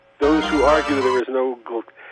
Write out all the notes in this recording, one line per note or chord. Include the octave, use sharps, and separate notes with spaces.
B1 D#4 A#4 F#5
G3 F4 A#4 F5 C7
A#1 F6 C7
A4 D5 F5 B5 G6
G#2 G#3 D5 C#7 E7
B5 C6